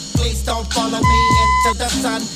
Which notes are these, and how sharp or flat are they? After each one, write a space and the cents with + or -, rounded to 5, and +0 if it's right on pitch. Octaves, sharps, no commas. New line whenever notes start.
B5 +40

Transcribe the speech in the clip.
Please don't follow me into the sun.